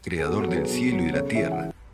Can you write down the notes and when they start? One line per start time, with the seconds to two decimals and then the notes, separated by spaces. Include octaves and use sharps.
0.18 G#4
0.26 B2 F#4 A4
0.40 F#4 A4
0.48 F#3
0.55 G#4 B4
0.70 B2
0.92 F#3
1.13 C#3 A4 C#5
1.35 E3 G#3 C#5 E5
1.52 F#5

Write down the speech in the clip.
creador del cielo y de la tierra,